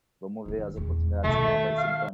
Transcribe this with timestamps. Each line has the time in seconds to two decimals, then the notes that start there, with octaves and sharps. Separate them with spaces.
0.45 D#3 F#3
0.76 E2 A#2
1.24 B2 D#3 A3
1.78 F5